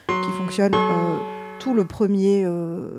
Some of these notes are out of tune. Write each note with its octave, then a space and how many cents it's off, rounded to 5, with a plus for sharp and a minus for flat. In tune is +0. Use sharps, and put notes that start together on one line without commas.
F#3 +0 C6 +10
F#3 +30 A4 -40 C#6 -45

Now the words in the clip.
qui fonctionne tout le premier,